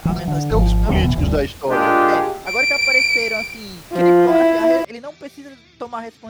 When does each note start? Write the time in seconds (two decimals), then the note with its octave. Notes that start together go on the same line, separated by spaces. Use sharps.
0.05 E3 F#3
0.28 D3
0.51 G#1 F3
0.88 E1 D#2 D3 C4
1.03 B2 E3 B3
1.17 F1 D2 G2
1.69 A#2 G#3 D4 F4 G4
2.48 D7
3.93 F3
4.30 E4